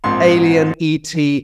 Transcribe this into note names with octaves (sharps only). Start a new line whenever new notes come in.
A#1 G#2 F3 C4 C6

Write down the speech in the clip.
alien ET